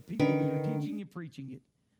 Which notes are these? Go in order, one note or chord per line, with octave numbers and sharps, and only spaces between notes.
D3 D#3 C#4 D4 B4